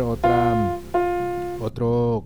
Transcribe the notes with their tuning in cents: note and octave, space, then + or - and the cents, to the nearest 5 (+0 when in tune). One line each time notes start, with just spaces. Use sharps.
F4 +5
F4 +15